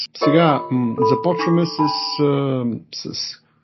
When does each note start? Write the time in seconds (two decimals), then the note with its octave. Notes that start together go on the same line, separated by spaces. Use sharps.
0.21 F4 G4 A#4 C#5 D#5 C6
0.48 B5
0.98 A4 B5
1.39 D4 D#4 C#6 D6
1.79 C#4 D4 A5 B5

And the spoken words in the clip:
Сега м- започваме с, а, с